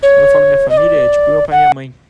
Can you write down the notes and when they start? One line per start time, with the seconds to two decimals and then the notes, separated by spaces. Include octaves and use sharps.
0.03 C#5
0.70 D#5
0.77 D5
1.52 F#5